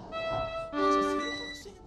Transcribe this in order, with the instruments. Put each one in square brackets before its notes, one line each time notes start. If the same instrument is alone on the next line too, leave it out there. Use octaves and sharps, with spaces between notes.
[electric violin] E5
D4 G4
B6